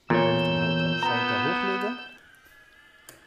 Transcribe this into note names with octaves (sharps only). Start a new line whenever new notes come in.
E2 A#2 A4 C#5 E6 G6
B3 A#5